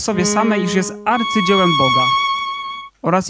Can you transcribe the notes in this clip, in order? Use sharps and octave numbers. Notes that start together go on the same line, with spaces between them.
G#3
C#6